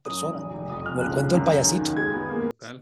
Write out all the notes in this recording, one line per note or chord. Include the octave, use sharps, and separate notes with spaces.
F#2 D#6
G#1
F1
F1
F2 D#6
F2 F6
C#2 F#6
C#3
F#2
F#2
D#3
D#2
G#3 G#6
B3
A#3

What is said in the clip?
personas, como el cuento del payasito. Total.